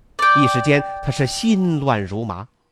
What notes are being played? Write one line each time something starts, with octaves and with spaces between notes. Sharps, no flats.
D5 G5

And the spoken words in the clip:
一时间，他是心乱如麻，